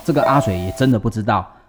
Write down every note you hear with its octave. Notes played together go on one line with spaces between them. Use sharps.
E5 G5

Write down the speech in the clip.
这个阿水也真的不知道。